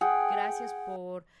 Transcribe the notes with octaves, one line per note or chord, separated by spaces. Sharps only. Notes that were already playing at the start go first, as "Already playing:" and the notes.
G#4 F#5 G5